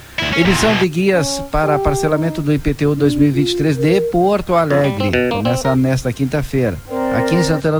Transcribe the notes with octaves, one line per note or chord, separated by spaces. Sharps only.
D2 E4
C#4
E2 A#2
B2 E3
C#4
G4
D#4
D4
F4
A#4
F2
G3
C4
B2
A#3
C4
A#4
C4 A#4 D5